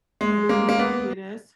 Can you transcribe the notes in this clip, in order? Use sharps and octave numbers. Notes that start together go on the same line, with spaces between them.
G#3
A#3
A#3
B3